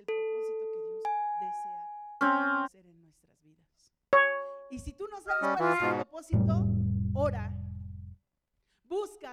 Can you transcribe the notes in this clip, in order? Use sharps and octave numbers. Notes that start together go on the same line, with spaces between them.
A4
G#5
C4 C#4
C#5
D#5 D#6 F6
G3 C#4
E3 F4
G#2 B2
F1 A2 F#3 G3